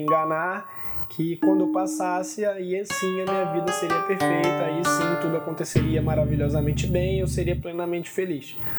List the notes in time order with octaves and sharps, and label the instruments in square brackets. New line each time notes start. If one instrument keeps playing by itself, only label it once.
[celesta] C#6
D#4
[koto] C#5
G3
G#4
G4
D3
A4
D4
F4
[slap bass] D2 B2 D#3 G#3